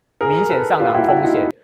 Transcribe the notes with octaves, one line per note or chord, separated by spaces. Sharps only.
G#4 A#4
A4 B4
F4 G4
E4 F#4
E4 F#4
D#4 F4